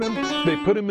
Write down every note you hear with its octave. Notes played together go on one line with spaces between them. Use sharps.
A4
F4
C#4
F#4
D4